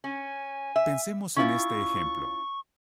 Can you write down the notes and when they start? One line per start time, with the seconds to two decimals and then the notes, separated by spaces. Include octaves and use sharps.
0.04 C#4 G#5
0.76 E5
1.36 C#4 E4 F4 C#6